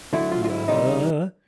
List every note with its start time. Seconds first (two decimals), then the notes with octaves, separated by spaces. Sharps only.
0.13 D3 F#3 A3 E4
0.32 F4
0.44 F4
0.50 E4
0.68 C3 D#3 G3 D#4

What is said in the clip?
यह